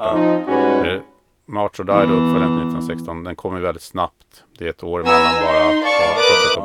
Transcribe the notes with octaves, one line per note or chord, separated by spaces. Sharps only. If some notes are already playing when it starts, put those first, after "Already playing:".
F3 C4 D#4
G#2 G3 G#3 C#4 F#4 B4
E2 E3
B3 G#5 A#5 E6
D#4 C6
D5 F5 A5 C#6
A#4 B4 D6 D#6 F#6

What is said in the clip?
ja, För March or Die då, uppföljaren till 1916. Den kommer väldigt snabbt. Det är ett år emellan bara. Då, okej, trots att de ja.